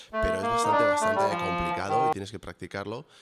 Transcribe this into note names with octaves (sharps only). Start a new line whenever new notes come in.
A3
A#3
D#4
D4
A3
G3
F3
D#3